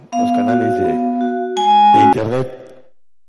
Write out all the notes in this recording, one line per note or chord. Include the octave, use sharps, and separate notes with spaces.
B3 F5
F#4
B3
F#4
G#3 G#5
C#4 F#4